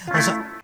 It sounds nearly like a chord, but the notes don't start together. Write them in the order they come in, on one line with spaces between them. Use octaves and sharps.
F4 C#4 A3 E4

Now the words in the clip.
O sea,